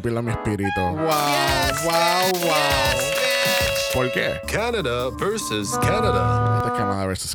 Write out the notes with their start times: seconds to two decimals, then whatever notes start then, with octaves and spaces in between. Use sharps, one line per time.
0.25 A3 B3 D4 D#4 G#4
0.64 G#5
0.96 G3 D4 E4 D#5
1.35 F4 F5
1.68 E5
2.41 C#5 E5
5.72 B3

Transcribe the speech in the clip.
pierdo mi espíritu. Wow, Yes, wow, bitch. wow. Yes. ¿Por qué? Canada versus Canada. Esto es Canadá versus